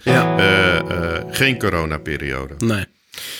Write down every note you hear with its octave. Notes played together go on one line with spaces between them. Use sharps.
A2 E3 F#3 B3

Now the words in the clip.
Ja. Uh, uh, geen coronaperiode. Nee.